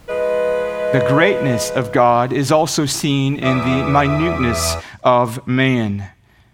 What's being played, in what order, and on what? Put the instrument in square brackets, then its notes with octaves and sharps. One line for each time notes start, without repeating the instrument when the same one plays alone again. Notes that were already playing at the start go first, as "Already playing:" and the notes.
[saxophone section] F3 G#3 B4 [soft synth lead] D#5
[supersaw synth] E2 E5 D6 D#6 B6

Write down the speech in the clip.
The greatness of God is also seen in the minuteness of man.